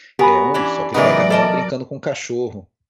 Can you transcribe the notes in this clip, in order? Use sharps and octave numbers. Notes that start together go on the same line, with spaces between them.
B3 F#4 G4 A#4 G#5 B5
E3 C#4 D4
A2 C#3 E3 F#3 B3 D#4 A#4 D5
A4 D#5 A5